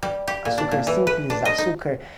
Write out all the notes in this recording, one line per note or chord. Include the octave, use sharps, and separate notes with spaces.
G3
G4
A#2
D4
A#2
E3
B4
D4
D#5
D#4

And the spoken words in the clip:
açúcar simples, açúcar